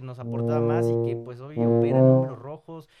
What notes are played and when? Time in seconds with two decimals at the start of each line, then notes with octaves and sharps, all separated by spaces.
0.23 A#2
1.57 A#2
1.90 C3